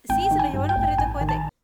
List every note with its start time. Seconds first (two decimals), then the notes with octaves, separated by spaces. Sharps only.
0.09 A1 G5
0.31 D#3
0.39 G#5
0.54 G2
0.69 G5
0.76 A1
0.98 A1 G#5
1.21 D#3
1.29 A5